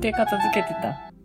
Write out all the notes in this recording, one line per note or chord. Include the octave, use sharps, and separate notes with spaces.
F#5
G#5
A5
E5